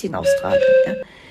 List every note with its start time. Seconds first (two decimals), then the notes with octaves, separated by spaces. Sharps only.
0.24 C#5
0.51 C#5
0.60 C5